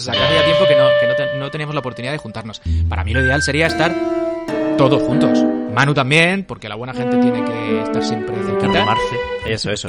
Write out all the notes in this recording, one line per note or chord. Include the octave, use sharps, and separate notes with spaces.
D5 C6
E2
G6
E4 F4
D3 D#4 A4
B3 D#4 G4
B3
D4
A3
F#4
G3
B5
B4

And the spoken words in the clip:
O sea, que hacía tiempo que no, que no, te, no teníamos la oportunidad de juntarnos. Para mí lo ideal sería estar todos juntos. Manu también, porque la buena gente tiene que estar siempre cerquita. Que remarse. Eso, eso.